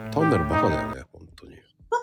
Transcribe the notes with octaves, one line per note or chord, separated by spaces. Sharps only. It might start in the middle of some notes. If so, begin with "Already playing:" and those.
Already playing: A2
G4
D#4